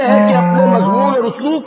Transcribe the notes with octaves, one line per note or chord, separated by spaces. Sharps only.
G#3
F3
F#3
F#3
G3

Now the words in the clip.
ہے کہ اپنے مضمون اور اسلوب